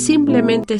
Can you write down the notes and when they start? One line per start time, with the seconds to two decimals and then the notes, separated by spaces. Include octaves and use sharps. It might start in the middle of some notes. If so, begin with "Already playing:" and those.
Already playing: B2 G#3
0.26 B2 G#3 C4 E4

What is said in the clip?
simplemente